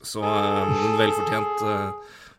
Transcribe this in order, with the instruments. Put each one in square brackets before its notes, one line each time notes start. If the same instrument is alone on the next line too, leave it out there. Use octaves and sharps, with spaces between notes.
[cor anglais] G#4 [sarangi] A4